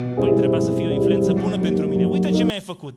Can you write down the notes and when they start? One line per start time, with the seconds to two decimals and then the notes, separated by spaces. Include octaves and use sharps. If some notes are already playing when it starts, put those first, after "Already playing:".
Already playing: B2
0.17 G3 C4 E4 G#4
0.54 B2
0.89 G3 C4 E4 G#4
1.24 F#3
1.61 A#3 D#4 G4
1.96 F#3
2.32 A#3 D#4